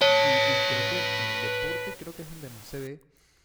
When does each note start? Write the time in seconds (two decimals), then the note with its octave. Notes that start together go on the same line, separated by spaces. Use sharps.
0.02 B4 C#5 A5